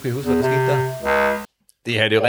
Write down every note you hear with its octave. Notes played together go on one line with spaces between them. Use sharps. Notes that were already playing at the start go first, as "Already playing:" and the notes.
E2
C3
C#2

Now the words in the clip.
Kan I huske, hvad der skete der? Det her det er jo oh.